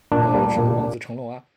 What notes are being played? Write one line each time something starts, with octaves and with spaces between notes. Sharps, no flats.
A#2 D4
G3 A#3
A#2